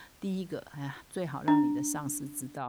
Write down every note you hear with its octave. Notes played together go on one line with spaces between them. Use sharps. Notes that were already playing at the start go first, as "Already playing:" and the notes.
D4